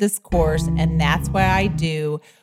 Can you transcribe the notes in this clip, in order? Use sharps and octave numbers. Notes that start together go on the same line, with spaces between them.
C#2 E3
C#2
B1 F2
G2 D#3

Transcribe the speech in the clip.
this course. And that's why I do